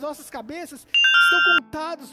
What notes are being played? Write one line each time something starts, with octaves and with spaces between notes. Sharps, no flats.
F7
G6
F6